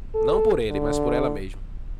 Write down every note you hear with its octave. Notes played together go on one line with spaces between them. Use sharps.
A4
D3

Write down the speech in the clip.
Não por ele, mas por ela mesma.